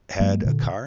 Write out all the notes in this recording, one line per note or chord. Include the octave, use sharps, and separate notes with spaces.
G2 F#3 G#3 A#3
A#2 D3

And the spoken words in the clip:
had a car,